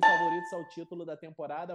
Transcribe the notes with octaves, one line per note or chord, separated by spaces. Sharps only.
A5